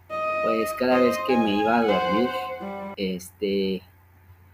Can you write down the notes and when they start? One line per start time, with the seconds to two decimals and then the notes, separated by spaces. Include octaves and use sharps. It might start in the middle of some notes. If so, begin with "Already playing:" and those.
0.11 D#5
0.90 C5 D#5
1.29 G#5
1.85 C5 F#5
2.61 G3